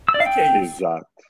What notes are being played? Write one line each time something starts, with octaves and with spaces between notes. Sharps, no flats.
E6
D5
F5
G5